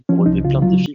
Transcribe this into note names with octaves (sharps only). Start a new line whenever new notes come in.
F3 C#4
C2 D#4
C#3 F4
F#3 F4